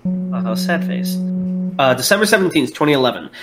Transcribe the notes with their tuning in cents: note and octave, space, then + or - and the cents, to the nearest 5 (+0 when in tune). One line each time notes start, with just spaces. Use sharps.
F#3 -15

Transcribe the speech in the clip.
Oh, sad face. Uh, December 17th, 2011.